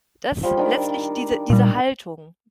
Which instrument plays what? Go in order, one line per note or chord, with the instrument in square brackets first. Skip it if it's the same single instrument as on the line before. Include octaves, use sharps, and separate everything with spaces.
[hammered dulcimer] F3 G3
D#3 D4 A#4
[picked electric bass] A#2 G3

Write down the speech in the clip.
das letztlich diese, diese Haltung